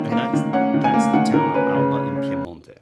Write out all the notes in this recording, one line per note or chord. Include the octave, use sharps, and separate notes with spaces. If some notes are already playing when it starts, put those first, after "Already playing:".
Already playing: D#3 A#3 C#4
A#3
D#3
C#4 F#5
D#3
G#5
A#3
D#3 F#5
D#3 A#4
C#4 B4
C#3
C#4
C#4